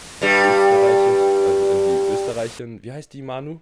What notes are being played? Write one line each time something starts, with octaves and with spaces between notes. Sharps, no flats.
G2 G3